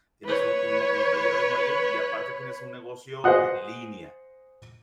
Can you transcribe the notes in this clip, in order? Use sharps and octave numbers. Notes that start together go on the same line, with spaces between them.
B4 C#5
G#4 C5 D#5 F#5 D#6